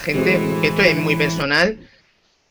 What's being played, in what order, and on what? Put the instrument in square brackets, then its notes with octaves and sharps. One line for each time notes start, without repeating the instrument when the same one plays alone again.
[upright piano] A2 G#3 C4 F#4 [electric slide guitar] E3